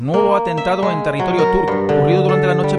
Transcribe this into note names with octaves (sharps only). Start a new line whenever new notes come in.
A#3
E5
G#3
F#3
A#4
G2
D3
A4
G3